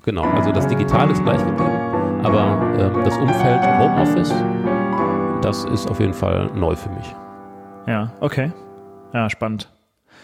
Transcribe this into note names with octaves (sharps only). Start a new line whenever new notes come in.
F#2 E3 B3 D4 B5
C#3 F#3 C#4
E2 D3 F#3 C#6
G2 E3 A#3 C#4
A#2 A#3 C#4 C#6
G2 E3 B3
F#2 E3 A#3 C#6
A#2 A#3 D4
A#2 A#3 C#4 C#6
A#5
A#2 F#3 C#4 G5
F#5
G5
B2 G3 C#4 F#5
E2 D3 A#3 D4
A#2 F#3 A#3 G5
A#2 G3 C#4
B5
G2 E3 G3 B3 D4 C#6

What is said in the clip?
Genau, also das Digitale ist gleich geblieben, aber ähm, das Umfeld Homeoffice, das ist auf jeden Fall neu für mich. Ja, okay. Ja, spannend.